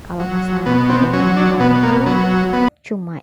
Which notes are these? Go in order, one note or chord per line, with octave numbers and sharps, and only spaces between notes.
F#3
B2 B3
C4
F#3 C#4
D4
B2 B3
A#3
F#3 B3
B3